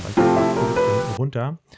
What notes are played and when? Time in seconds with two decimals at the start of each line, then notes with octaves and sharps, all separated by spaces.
0.17 C3 F3 A3 C4 F4
0.36 E4
0.56 A#4
0.76 B4